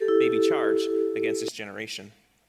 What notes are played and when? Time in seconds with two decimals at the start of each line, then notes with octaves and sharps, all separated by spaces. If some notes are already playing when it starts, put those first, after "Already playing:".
Already playing: G4 A4
0.08 E4